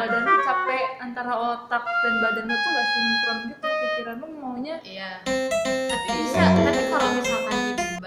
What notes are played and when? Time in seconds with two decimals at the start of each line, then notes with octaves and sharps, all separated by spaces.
0.09 F5
0.26 G4
0.38 C#5
0.51 F#4
0.66 C5
1.86 F5
2.50 G#5
3.63 D#5
5.27 C4
5.51 E5
5.65 C4
5.90 A#5
6.08 A#3
6.34 F#2
6.56 E2
6.73 C4
7.00 B3
7.25 C5
7.51 B3
7.78 F4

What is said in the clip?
badan lu capek antara otak dan badan lu tuh nggak sinkron gitu. Pikiran lu maunya iya tapi Tidur bisa tapi apa kalau gitu. misalkan di